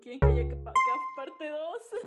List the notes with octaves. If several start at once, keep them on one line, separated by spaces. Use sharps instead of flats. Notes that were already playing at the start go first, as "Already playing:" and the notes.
C#2
C6